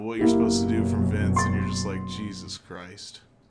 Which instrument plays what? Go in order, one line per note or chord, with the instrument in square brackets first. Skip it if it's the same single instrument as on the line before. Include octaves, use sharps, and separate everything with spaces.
[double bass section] F#1 B2 F#3 [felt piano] A#3 E4 G4
[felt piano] C6 A6